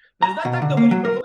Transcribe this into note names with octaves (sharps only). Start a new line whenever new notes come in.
A#5
B2
D3
A#3
F#3
A#4